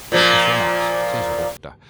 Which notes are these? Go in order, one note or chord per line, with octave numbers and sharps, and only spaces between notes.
A#2 F3 A#3